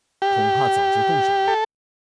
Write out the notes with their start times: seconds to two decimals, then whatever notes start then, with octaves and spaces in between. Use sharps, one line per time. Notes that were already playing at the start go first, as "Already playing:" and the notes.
0.22 G4
1.48 A4